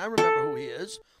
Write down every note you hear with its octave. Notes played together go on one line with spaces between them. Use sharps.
A4